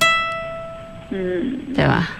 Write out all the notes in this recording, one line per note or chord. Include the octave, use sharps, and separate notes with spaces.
E5